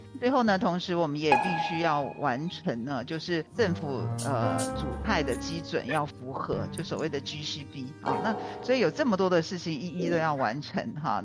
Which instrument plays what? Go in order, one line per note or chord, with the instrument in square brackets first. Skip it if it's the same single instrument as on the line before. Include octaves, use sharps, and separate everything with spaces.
[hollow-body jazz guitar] G#5
[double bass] G2
A#2
A2 C4
C#2
C#4
[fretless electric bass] G2 D3
[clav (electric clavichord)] C#2 F#3 A5 [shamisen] C#4 G4 A#4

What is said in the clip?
最后呢，同时我们也必须要完成呢，就是政府呃主态的基准要符合，就所谓的 GCB 啊。那所以有这么多的事情一一都要完成哈。